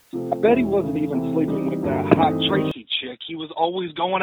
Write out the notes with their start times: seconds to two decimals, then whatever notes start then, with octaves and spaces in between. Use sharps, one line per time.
0.13 C3 F3 A3 C4
0.46 E2 B2 G#3 C#4 E4
0.80 C#3 E3 A3
1.13 C3 E3 A3 C4 E4
1.47 E3 G3 C4 D#4
1.81 G2 D3 F#3 A#3
2.15 E3 A3 C4 D#4
2.49 D#3 G3 C4 D#4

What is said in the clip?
I bet he wasn't even sleeping with that hot Tracy chick he was always going